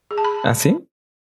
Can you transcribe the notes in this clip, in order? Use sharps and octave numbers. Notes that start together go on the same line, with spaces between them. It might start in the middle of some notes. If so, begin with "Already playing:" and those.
G#4
A5
B5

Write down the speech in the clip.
¿Ah, sí?